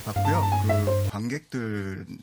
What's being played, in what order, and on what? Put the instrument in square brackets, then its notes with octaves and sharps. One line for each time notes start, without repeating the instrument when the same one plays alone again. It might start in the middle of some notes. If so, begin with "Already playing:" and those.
[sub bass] G2 [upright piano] F5
[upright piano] A5
A#5
A5
G#5
E5
C5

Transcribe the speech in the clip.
봤고요. 그 관객들